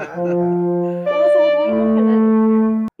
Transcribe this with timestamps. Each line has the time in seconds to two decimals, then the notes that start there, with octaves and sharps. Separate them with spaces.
0.16 F3
1.06 D5
1.65 A3